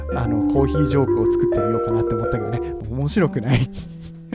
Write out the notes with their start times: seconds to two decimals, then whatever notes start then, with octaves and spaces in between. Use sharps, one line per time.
0.09 B4
0.25 D4 F#5
0.41 D4
0.58 F#4
0.74 B4
0.91 B4
1.08 F4
1.25 F4
1.41 F4
1.52 D#5
1.57 A#4 F5
1.74 A#4
1.91 F4
2.07 A#4
2.23 B4 F5
2.35 F#5
2.40 G#4 F5
2.57 F4